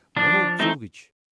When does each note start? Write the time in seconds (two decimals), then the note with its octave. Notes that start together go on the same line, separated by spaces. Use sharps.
0.16 F3 D4
0.59 A3 C4 D#4